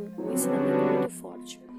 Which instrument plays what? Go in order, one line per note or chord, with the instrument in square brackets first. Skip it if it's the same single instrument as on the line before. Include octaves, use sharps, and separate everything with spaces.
[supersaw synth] D3 G3 B3 D4 F#4 [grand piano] F#3
[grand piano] C4
C#4
C#4